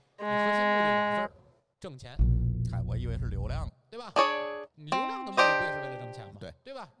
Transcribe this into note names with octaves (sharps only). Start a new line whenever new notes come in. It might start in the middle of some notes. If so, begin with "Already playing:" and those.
G#3
E1 A#1
D4 G#4 C#5 D5
C4
D4 G4 C5 D#5